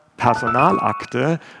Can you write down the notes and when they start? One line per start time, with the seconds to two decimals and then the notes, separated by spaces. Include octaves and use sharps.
0.24 A5
0.35 F#6
0.47 E6
0.59 D#7
0.70 C#6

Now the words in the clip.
Personalakte